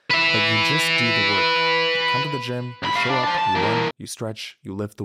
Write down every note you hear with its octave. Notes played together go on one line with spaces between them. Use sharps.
B4 E5
C#2 B5
F5 B5
D4
C5 A5
A5
E3 A#3